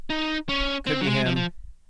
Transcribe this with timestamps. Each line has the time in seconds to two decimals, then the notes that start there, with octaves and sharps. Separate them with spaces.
0.10 D#4
0.49 C#4
0.87 C4
1.01 F#3
1.07 G#3
1.26 F3
1.36 F3